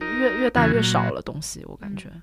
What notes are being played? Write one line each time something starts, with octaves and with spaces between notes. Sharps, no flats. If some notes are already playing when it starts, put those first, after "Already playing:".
D#4 A#4
E2 C#3 E3 F#4 G#5
A#2 F#3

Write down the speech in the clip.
越越带越少了东西，我感觉。